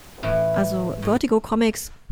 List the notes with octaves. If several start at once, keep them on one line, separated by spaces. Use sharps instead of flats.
A2 E3 E4
A2